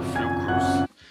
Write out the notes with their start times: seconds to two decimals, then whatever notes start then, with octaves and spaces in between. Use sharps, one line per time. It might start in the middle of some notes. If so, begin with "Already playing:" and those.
Already playing: G#1 F#2 C#3 F3
0.16 G#5 G#6
0.48 G#1 F#2 C#3 F3 F#5 F#6